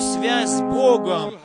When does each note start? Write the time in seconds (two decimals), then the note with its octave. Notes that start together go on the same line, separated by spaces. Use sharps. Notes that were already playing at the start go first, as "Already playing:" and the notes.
Already playing: G#3 C4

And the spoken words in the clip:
связь с Богом